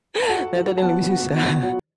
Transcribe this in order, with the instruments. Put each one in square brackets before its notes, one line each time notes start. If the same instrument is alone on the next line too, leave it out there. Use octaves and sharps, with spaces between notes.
[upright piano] A5
[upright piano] F#4 F#5 [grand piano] A4
[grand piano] F#3 [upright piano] F#4 F#5
[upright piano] A5
[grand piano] B3 [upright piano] F#4 F#5
[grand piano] B3 [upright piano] F#4 F#5
[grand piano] B3 [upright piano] F#4 F#5
[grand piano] F#3 [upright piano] F#4 F#5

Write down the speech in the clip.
Ternyata ada yang lebih susah.